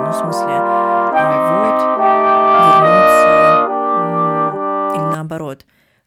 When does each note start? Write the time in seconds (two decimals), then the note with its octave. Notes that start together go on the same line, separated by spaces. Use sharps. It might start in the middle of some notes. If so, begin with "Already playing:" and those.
Already playing: A3 C4 D#4 G4
0.26 G3 A#3 F4
1.11 C4 D#4 G4 G5
1.96 A3 D#4 G4
2.24 G5
2.52 F5
2.81 A#3 D4 F4 D#5
3.66 A#3 D4 G4
4.50 G3 D4 G4